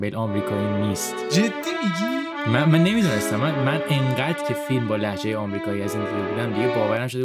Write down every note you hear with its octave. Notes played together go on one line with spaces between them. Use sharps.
D3 G#3 B3 D4 F#4
F#4 A4
D4
E4
D4
E4
G#3 C#4 E4
D4
D4
E4
F#3 B3 D4 E4 G#4
D4 F#4